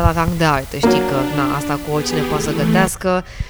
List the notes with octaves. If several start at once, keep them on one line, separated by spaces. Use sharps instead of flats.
F#3 A#3 D4
B3 G4 G#4
E3 A3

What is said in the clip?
la rang de artă. Știi că na, asta cu oricine poate să gătească.